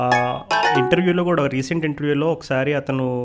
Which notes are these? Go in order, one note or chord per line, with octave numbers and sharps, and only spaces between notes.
G#5 A6 C#7
A3 G#5 B5 G6
A#4 F#5 G#5 A6 A#6
F#4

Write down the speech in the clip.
ఇంటర్వ్యూలో కూడా రీసెంట్ ఇంటర్వ్యూలో ఒకసారి అతను